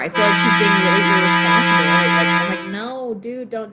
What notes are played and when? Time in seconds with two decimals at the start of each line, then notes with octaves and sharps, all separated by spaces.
0.14 F3 E4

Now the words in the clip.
I feel like she's being really irresponsible, and it like I'm like, no, dude, don't